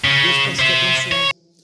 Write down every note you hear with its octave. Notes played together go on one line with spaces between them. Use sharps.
C#3
C5 E5
C#5